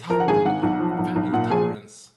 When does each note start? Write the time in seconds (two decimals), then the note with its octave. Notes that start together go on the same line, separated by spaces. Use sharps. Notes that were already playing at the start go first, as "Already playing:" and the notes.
0.10 F3 A#4 A#5
0.20 F#5
0.28 G#1 G#4 G#5
0.45 G#1 F#5
0.63 B1
0.80 F3
0.99 B1
1.16 B1
1.33 A#2 F#5
1.50 F3 G#4 G#5